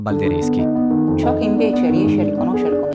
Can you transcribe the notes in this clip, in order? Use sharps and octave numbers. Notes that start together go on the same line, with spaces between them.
D3
D3
B3
D#4
B3
D#3
F2
D#4
B3
D4
B3
D#3
G#2
D4
B3
G#4
D4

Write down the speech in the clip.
Baldereschi. Ciò che invece riesce a riconoscere come